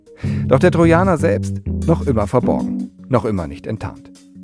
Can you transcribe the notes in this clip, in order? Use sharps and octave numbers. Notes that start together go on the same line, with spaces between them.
F1 G2 C#3 G#3
D#1 E2 A2 B3
G2
E2 G3 B3
G3 A#3 B3 D4